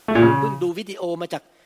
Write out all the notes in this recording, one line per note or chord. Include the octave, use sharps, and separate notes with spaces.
A3
A#2
C#3